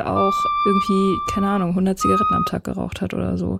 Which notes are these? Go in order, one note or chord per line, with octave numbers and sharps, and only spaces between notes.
D6
D6
D#6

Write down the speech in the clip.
auch irgendwie, keine Ahnung, 100 Zigaretten am Tag geraucht hat oder so.